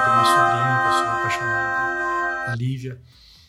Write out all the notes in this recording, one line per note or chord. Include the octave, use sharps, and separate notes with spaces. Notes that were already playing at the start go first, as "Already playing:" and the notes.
Already playing: C4 C5 D#5
F4
C4
C4
F4
F4
F4
C4
F4
F4
C4